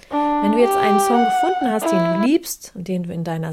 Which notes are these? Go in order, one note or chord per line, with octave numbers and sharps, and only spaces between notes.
D4
G4
F#5
E4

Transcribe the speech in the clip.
Wenn du jetzt einen Song gefunden hast, den du liebst und den du in deiner